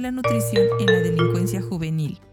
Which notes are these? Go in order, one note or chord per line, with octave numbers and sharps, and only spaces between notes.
A#2 D5
A#4
A#2
A4
A#2 F4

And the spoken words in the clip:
la nutrición en la delincuencia juvenil.